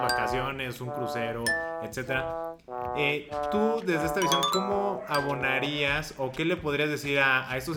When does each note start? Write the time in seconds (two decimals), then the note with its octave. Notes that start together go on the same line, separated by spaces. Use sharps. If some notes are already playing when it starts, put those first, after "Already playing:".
Already playing: B2
0.09 G6
0.86 D3
1.46 E3 A6
2.08 E3
2.69 B2
3.31 D3
3.93 D3
4.22 C#3 B5
4.32 C#6
4.43 D6
4.53 B2 E6
5.15 B2 G6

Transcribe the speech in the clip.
vacaciones, un crucero, etcétera. Eh, tú, desde esta visión, ¿cómo abonarías o qué le podrías decir a, a estos